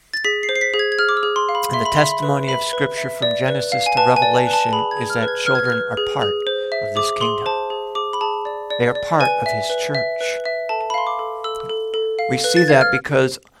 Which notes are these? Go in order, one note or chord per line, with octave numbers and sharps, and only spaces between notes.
A6
G#4 B6
C7
C5
C7
B6
G#4
G#6
G#6
G#4 F6
D6
E6
G#4
C6
F5
B5
E5 C6
B5
E5 C6
B5
B4
E5 B5
B4
E5
D5
B4
F5
G#5
B4 A5
G#5
D5
A5
B4
A5
A5
G#4 B5
G#6
G#4
F6
B4
G#6
B4 F6
G#6
F6
B4
G#4
G#4
C5
E5
G#4 D6
G#4 C6
C5 A5
G#4
G#4 D6
B5
G#4 A5
D5
D5
D5
B4 G#5
E5
B4
E5
B4
E5
A4 A5
A5
B5
F5 C6
D6
A4
A4 E6
A4
A4
F5
B4
A6
F5 G#6
F6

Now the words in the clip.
And the testimony of Scripture from Genesis to Revelation is that children are part of this kingdom. They are part of His church. We see that because